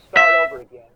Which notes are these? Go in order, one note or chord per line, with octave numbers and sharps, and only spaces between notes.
E5